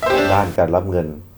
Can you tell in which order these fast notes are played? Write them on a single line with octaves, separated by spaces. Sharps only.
E5 C5 G4 C#4 D4